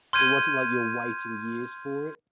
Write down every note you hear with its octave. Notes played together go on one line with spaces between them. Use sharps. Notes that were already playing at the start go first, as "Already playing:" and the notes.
C6 F6 G6 G#6 D#7